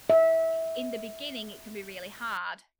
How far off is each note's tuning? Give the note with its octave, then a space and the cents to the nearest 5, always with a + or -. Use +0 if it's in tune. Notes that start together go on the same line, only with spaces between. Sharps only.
E5 -20